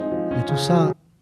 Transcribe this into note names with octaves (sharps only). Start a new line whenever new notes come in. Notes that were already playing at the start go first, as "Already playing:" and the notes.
Already playing: F3 G#3 C4 D#4
F3
C#4
C#3
F#3